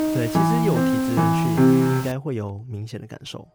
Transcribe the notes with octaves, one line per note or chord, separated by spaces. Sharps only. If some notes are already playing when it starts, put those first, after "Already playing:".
Already playing: D#4
E3
C4
E3
C3